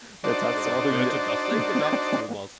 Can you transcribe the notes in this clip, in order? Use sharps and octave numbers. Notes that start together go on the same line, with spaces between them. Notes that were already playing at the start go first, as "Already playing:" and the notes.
D4 D#4 F#4 C5 D5 A5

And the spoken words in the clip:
der tat es dann auch wer irgendwie. hätte das denn gedacht, Thomas?